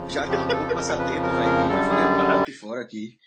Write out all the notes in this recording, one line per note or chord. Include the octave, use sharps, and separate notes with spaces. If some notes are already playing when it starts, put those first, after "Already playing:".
Already playing: F2 C#3 F3
G4
A4
A#4
B4
A#4
A#4
F#2 D3 G3 A4
G#4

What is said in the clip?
Já acabou o passatempo, velho. Já joguei o pacote fora aqui.